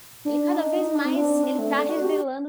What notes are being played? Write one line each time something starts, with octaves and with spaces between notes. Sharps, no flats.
D4
D#4
D#4
D4
C4
D4
C4
A3
D4
F#4
G4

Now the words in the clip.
ele cada vez mais ele tá revelando,